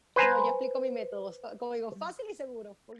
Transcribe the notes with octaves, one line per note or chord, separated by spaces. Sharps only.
B4 C5 G#5 A#5